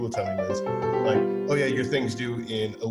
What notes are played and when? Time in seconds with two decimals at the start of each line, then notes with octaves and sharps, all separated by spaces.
0.14 F5
0.26 E5
0.38 D5
0.49 G3 C5
0.66 B2 A4
0.82 B2 A4
0.93 G4
0.99 B3
1.04 G4
1.15 G3 F4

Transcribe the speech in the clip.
will tell me, Liz, like, oh yeah, your thing's due in a